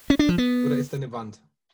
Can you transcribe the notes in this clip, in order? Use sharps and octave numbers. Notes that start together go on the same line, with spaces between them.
C#4
D4
F3
B3